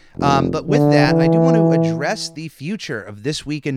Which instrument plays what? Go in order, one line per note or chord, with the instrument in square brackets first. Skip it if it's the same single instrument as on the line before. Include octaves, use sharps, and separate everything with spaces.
[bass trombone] F1
D3
E3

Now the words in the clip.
Um, but with that, I do want to address the future of this week in